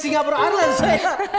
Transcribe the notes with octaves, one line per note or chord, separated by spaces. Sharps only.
D#5
G#4
C5
D2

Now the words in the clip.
Singapura Airlines saya.